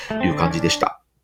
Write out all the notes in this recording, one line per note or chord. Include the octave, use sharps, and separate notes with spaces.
A3
C4
D3
C#4
D4